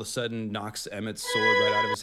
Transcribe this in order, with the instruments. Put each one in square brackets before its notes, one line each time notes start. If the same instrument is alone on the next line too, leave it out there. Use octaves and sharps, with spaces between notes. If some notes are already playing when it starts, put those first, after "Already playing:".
[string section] B4 B5 G#6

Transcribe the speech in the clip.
a sudden knocks Emmett's sword right out of his